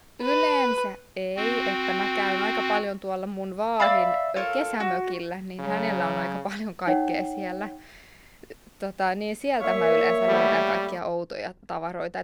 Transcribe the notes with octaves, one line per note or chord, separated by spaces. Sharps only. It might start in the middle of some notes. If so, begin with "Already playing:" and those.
B4
C4 F#4
D5 E5 F5 B5
F4 A4 A#4 C#5
F#4
C#3 F#3
D#4 C#5 F#5 G5
A#2 C#5 E5 F5
G3 A3 B3 G4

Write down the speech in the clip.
Yleensä ei, että mä käyn aika paljon tuolla mun vaarin kesämökillä, niin hänellä on aika paljon kaikkea siellä tota, niin sieltä mä yleensä löydän kaikkia outoja tavaroita.